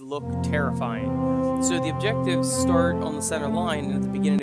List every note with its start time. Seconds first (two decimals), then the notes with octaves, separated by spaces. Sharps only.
0.14 F2 C3 A#3
0.94 E2 C3 C4
1.73 F2 C3
2.51 F2 C3 C4
2.91 A3
3.30 E2 C3 A3
3.70 G3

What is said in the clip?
look terrifying. So the objectives start on the center line, and at the beginning